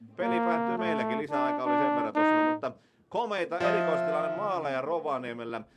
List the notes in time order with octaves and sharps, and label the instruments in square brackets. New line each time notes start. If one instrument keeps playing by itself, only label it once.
[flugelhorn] A#3
A3
D4
D4
D#4
[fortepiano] F3 D#5 [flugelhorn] E5